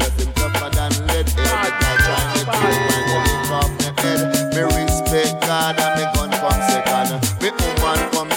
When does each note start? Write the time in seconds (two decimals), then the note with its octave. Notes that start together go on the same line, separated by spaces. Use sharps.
0.36 E4 F5
1.37 D4
1.96 G6
2.61 F1 A#2 G4 G#4 B5 A6 C7
4.04 C#4 D#5 E6 G#6
4.61 D#4 G4 F#5
5.69 D#5 G5
6.28 A4 C5 D#5 E5 G5
7.39 G#3 A#3 B3 A#4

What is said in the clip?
us him tougher than lead head. The guy try anything, we going to lick off them head. Me respect God and me gun come second. Me woman come